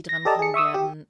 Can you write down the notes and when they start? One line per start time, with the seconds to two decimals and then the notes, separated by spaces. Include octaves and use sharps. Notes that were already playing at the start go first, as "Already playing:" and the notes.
0.09 A#6
0.25 G4 A4 D5 D#5 A5 A#5
0.39 G#4 C#7
0.54 E5 C#6 D#6 E6
0.74 G4